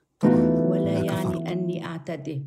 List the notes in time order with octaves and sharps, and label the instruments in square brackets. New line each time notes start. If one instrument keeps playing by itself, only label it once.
[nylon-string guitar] E3 A3 B3 D#4 F4 F#4